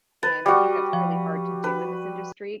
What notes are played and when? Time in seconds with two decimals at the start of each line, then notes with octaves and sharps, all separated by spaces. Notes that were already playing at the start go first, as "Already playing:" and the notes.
0.23 B4 A6
0.46 G3 F#4
0.93 F3
1.64 B4